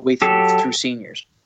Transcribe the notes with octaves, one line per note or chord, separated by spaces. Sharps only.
F#3 G4 A4